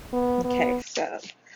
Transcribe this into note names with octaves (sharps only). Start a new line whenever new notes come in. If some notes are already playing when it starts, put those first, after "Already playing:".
B3
B3